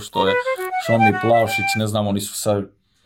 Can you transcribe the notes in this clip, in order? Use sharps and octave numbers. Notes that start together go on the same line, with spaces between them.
A#5
B4
C5
F#4
F#5
E5
G5
F#4
E5
G5